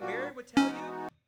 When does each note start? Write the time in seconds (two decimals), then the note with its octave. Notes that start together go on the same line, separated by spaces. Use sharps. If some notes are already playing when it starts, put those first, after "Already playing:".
Already playing: A#2 G3 A#3 D4 F#4
0.57 E3 G#3 B3 C#4 D#4 F#4